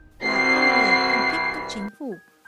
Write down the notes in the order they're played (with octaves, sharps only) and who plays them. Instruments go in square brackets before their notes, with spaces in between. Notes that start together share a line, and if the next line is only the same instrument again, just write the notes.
[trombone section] C2 E3 [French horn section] C4 F#4 [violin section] C7